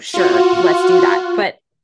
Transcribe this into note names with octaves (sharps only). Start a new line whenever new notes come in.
F4 F#4